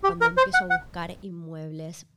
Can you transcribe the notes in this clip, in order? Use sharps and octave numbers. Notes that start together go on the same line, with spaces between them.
G4
A#4
C5
F#5
F#5